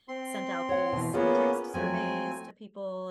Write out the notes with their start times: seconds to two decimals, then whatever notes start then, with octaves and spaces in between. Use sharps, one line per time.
0.08 C4 C6
0.69 C#5 F#5
0.92 B2 E3
1.13 A#3 B3 C#4 F4 G#4 D5
1.74 F3 F#3 A3 C4 G#5